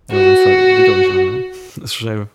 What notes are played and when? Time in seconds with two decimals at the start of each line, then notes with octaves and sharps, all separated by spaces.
0.11 F#4